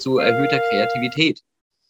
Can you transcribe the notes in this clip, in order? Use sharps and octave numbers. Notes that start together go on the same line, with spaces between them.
A#4 F5